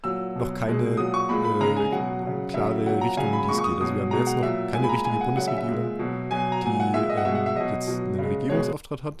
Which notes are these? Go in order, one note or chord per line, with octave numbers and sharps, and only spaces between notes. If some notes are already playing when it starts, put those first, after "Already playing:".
A#2 F#3 E6
B2 F#3
B2 G#3
A#2 F#3 D#6
C#6
A#2 G#3 B5
B5
C#3 G#3 A#5
G#5
B2 F#3 F#5
C#3 F#3
C#3 F#3 E5
A#2 F#3 F#5
A#5
C#3 F#3 G#5
B5
A#2 G#3 C#6
C#6
D#6
B2 F#3 D#6
B2 G#3 A#5
F#5
A#2 F#3 E5
A#2 G#3 G#5
B5
A#5
A#2 G#3 G#5
F#5
C#3 F#3 F#5
E5
E5
A#2 G#3
B2 F#3
B2 F#3 G#5
A#5
A#2 F#3 G#5
F#5
A#2 G#3 E5
D#5
F#5
B2 G#3 E5
F#5
E5
B2 F#3 D#5
B2 F#3
C#3 G#3
B2 G#3 C#5